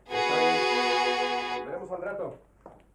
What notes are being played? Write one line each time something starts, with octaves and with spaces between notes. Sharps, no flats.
B3 F#4 G#4 B4